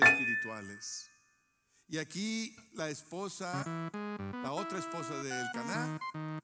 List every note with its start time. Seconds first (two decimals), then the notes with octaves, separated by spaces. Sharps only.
0.02 A6 D#7
3.53 C#3
3.66 E3
3.94 G#3
4.19 G2
4.33 B3
4.57 E4
4.77 E4
5.31 F#5
5.54 A#3
5.74 D#3
6.01 C6
6.14 D#3